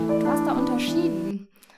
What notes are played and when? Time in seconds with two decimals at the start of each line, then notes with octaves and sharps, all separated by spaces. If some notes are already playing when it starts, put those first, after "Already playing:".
Already playing: E3 A3
0.09 D5
0.25 D4
0.56 B3
0.87 E3